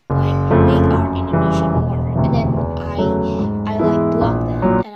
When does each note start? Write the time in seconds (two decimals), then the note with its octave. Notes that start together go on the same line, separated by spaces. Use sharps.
0.10 F#1
0.50 F2 C#3 F3 A3
0.92 F#2
1.32 C#3 E3 G3
1.74 E1
2.15 D2 C3 E3
2.57 E2
2.98 C#3 F#3 A3
3.39 G#2
3.79 E3 G#3 B3 E4
4.21 A#1
4.62 A#2 F#3